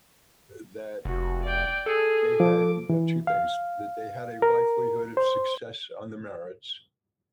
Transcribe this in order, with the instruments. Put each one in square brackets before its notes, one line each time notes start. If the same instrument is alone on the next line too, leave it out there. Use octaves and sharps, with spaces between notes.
[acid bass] F1 [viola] F#4
[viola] D5 G5
[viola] G#4 [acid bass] A4
[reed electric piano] F3 [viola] D6
[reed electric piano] E3
F5
A#4
C5